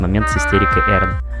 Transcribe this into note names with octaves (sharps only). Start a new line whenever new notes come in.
D#4
D4
C4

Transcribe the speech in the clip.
момент с истерикой Эрона.